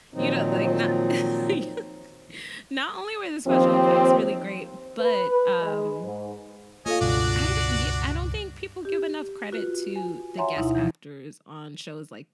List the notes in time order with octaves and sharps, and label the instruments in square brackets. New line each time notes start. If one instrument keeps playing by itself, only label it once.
[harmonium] A#2 D#3 F3 F#3 C4 D#4
[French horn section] D#2 F3 C4
B4
G#3
G#2
[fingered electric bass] A#3 [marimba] F4 A4 F5 [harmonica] C#5 D#5 G#5
[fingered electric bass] C#2 G2 B2 [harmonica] D4 F#4 D5
[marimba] G4
F4 F#4 B4
G#5
C#5 E5 F#5 G#5 A#5 C6
D2 B2 D#4 E4
E3 F3